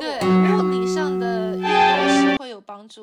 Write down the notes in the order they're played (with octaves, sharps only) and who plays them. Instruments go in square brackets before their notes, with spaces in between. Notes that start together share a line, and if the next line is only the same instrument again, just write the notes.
[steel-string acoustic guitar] F#3
[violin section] G#4 G5 A5
C#4 G4 D5